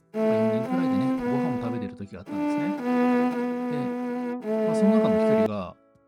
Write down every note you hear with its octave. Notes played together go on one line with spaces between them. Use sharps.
A3
C4
B3
D4
B3
B3
A3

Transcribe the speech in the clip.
ま4人くらいでね、ご飯を食べてる時があったんですね。で、まあその中の一人が、